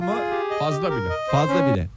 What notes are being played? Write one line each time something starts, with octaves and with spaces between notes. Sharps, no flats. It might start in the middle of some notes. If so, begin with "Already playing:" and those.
Already playing: F4
G#4
G4
D#5
G4
A#4
D#5
C5
C#4